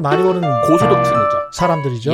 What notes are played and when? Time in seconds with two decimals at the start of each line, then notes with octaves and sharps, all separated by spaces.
0.11 F#4 A4
0.43 D5 F5
0.80 C2 F3 A#3
1.14 E6
1.59 C#5 B5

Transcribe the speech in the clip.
많이 버는 고소득층이죠. 사람들이죠.